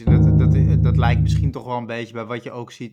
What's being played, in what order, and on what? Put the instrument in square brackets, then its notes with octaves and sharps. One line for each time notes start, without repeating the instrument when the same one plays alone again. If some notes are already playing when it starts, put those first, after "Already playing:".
[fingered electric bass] D2 G#2 D#3